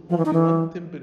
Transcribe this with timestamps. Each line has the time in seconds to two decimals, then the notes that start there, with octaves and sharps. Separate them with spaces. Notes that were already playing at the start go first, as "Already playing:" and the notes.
0.10 F3
0.18 E3
0.25 D#4
0.33 E3